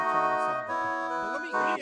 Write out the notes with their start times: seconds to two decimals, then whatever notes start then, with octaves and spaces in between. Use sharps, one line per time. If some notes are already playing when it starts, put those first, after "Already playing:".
Already playing: A3 D#4 F#4 D#5
0.68 B3 E4 C#5
1.10 B4
1.53 G#3 D#4 F#4 B4